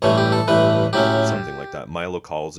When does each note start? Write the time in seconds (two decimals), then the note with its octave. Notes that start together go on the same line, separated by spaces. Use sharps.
0.02 A1 G2 E3 A3 C#5
0.18 G4
0.32 A4
0.48 A1 G2 E3 A3 B4
0.93 A2 F#3 C#4 G4